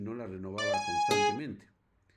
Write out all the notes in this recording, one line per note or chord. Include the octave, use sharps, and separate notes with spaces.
D5
G#5
G#4